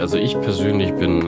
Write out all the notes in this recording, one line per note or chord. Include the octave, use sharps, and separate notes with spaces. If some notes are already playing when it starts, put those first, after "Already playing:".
Already playing: C#3
G#3 G#4
C#3 B4
G#3 C#4
C#3 D#4
B3
C#4